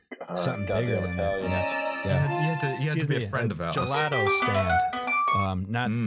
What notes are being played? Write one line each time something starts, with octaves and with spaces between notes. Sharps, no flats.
D5
C#4 D5 D#5 A#5 E6
F4 A5
D#6
A#4
G4
D6
B3
A3
F#5
B3
D6
C#6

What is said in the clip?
God, Something bigger goddamn than that, Italians. Yeah. You had, you had to you had to be me, a friend of ours. Gelato stand, um, not Mm.